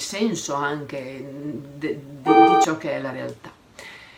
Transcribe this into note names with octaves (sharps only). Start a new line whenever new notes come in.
E4 G#4 A4 G5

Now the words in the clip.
senso anche di, di, di ciò che è la realtà.